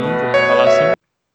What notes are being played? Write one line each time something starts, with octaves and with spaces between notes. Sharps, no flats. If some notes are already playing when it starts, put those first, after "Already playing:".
Already playing: B2 A3 B4
C#5
E5